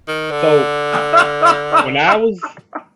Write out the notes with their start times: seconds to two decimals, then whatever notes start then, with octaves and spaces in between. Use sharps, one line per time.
0.08 D#3
0.31 D3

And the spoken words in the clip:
So when I was